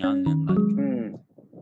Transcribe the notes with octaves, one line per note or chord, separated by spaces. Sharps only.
C#4
D#3
F#3
G#3